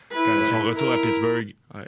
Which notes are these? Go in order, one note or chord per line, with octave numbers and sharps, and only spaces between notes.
E4 B4
E4 A#4